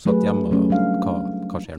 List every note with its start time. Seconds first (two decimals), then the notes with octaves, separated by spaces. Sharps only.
0.05 F#3 A3 G4 G#4 B4
0.51 F#3 A3 C#4
0.70 G3 D4 F5